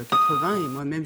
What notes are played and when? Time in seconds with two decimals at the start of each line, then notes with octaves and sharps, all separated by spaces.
0.12 D#6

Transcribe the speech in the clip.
80, euh, et moi-même,